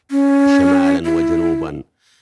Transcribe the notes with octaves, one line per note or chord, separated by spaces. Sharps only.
C#4
E4